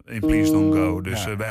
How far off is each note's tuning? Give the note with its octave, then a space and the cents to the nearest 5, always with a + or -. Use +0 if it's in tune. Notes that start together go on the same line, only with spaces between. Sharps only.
D#3 +0